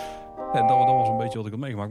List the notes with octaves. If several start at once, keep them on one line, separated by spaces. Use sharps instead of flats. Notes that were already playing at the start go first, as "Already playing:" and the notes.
Already playing: G3 A#3 D#4
C4 D#4 G4